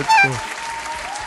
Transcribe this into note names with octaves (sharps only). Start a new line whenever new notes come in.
A5
G5